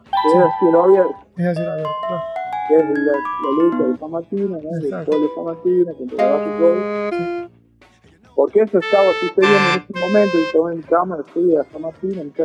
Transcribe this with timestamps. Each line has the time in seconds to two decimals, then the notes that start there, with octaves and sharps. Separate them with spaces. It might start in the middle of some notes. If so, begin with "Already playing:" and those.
0.13 G5 A5 B5
1.56 D#5
1.85 C6
2.03 E5
2.36 F#5
2.53 G#5
2.79 D#4
2.96 G#6
3.14 B5
3.25 D6
3.44 C6
3.60 D#4
3.72 B3
5.12 B4
6.19 G#3 G4 D#5 F5
7.12 F4
8.81 A4
9.42 D3 C5 A5 D6
9.95 C5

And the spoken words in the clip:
que Sí. era Cielo Abierto, es así, Alberto. Claro. que es la, la lucha de Martín, ¿no? del pueblo de Martín contra la Básquetbol, Sí, porque eso estaba sucediendo en ese momento, yo tomé mi cámara, fui a Martín, empecé